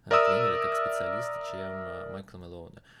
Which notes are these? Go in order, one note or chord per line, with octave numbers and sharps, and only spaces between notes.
A#4 D5 E5 D#6 E6